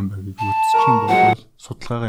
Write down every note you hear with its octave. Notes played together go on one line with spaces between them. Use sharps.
A5
A#4 A#5 C#6
F3 F#3 G#3 F#5